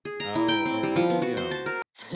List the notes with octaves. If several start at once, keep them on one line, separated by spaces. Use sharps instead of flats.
G#4
A#5
E4
G5
C4
G3
F3
B3
F#4
C5
A5
A#4